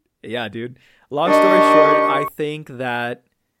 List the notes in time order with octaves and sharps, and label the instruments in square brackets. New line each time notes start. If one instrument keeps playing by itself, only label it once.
[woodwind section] D#3 G4 C#6 [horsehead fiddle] D4 D#5